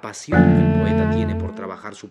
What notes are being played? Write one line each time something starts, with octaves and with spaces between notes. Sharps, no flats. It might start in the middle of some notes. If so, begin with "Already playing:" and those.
F2 D3 F3 F#3 A3 A#3 C#4